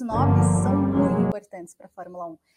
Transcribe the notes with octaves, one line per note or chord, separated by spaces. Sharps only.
G1 D3 F3 A#3
G3
F1 F#3 G#3 A#3